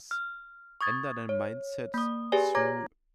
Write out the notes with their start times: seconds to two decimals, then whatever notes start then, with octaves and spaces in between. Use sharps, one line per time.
0.11 F6
0.81 C#6 D#6 G#6 A6
1.29 C#5
1.94 A#3 D#6
2.32 G4 G#4 B4 D5 G#5
2.55 C#5 A#5 D6 G#6 A#6